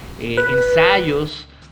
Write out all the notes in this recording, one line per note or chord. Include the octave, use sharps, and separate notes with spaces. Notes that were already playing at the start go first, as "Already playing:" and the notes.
B4